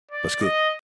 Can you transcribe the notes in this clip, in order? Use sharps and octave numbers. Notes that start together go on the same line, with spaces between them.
D5
D#5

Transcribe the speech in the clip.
Parce que